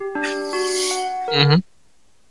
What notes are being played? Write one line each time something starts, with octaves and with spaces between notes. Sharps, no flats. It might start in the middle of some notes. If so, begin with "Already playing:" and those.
Already playing: G4
D4
F#4
F#5
A#4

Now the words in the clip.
Uh -huh.